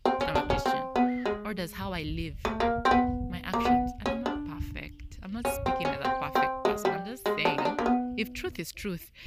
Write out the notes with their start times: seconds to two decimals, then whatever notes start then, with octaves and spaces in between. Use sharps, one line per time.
0.05 C4
0.21 C#4
0.35 D4
0.50 C#4
0.66 C4
0.96 B3
1.25 G#3
2.45 A3
2.60 A#3
2.85 C4
2.91 B3
3.53 A#3
3.65 B3
4.06 C#4
4.26 D4
5.45 C#4
5.66 C4
5.85 C#4
6.05 C4
6.35 C4
6.65 G#3
6.85 G3
7.26 G#3
7.45 D4
7.58 D#4
7.65 D4
7.79 A#3
7.86 B3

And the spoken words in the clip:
I'm a Christian. Or does how I live, my actions, and I'm not perfect. I'm not speaking as a perfect person. I'm just saying if truth is truth,